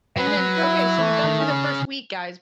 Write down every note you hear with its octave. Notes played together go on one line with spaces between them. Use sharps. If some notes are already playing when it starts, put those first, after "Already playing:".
F#3 B4
G#3
F#3
E4
E3 A3
D#3
C#4
C#3